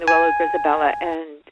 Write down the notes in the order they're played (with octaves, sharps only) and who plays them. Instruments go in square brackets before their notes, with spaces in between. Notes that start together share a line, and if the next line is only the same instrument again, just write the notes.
[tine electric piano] G#5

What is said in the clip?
the role of Grizabella and